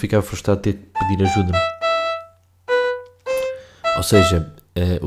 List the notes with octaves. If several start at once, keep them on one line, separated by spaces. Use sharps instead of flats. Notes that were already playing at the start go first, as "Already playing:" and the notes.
A5
G5
E5
E5
B4
C5
E5
E5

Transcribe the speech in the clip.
ficava frustrado de ter que pedir ajuda. Ou seja, uh,